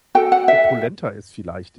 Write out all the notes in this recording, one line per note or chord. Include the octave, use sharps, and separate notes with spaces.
F#4 A4 G5
F#5
E5